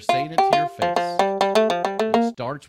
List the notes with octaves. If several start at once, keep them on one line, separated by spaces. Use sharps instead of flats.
F4
G4
F4
F3
F3
G3
G3
A3
F3
G3
A3
A#3